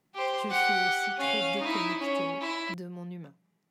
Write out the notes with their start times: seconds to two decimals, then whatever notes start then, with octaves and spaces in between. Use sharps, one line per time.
0.14 G4 C5
0.48 G4 F#5
1.17 C#4 F5
1.60 D#4 E4
1.98 C#4
2.41 E4